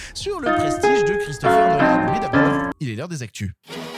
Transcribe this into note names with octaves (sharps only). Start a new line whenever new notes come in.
D#4 F4
G#4
F#2 A3 F#4 F5
G2 F3 F#3 C4 D#4
G4
F2 D3 C#4